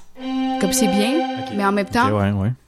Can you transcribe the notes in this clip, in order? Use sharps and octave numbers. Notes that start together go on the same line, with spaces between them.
C4 G5